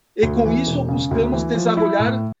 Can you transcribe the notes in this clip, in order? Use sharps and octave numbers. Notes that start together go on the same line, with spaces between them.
D2
E3
E1
C#3
D2
E3
F3
E4
A2